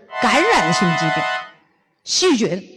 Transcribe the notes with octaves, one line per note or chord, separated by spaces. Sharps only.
D#5 E5 F#5 A5 B5 C6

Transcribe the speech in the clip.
感染性疾病，细菌